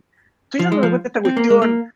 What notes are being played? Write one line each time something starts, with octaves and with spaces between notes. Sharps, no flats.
F3
G#3
F3
C4
A#3
G#3
A#3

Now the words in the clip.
estoy dándome cuenta de esta cuestión,